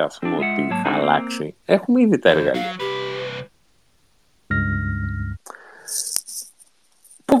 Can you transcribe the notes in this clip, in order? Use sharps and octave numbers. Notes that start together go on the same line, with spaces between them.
C4 D4
G#3 F4 E5 F#5
G#2 F#3 A#3 C#5 A5
G#3 C4 D4 D#4 F#4 G#4
A#3 C4
E2 C5
F#3 F5
C2 G4 B4
C#2 G2 F6 A#6